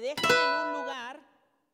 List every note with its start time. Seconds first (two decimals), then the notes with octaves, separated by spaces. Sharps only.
0.17 B5
0.23 E5
0.29 B4